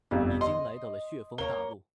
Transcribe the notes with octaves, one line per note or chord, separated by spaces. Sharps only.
G1 F2 G3
D#5 C6
A#3 C#5 A#5 G7